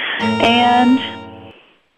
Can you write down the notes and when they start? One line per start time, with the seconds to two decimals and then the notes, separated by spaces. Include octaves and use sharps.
0.19 F#2 A2 A3 A#4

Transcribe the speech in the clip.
and